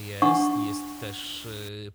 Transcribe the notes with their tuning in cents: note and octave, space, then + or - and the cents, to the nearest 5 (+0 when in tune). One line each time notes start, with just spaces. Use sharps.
D4 +0 F#5 +0 C#6 +0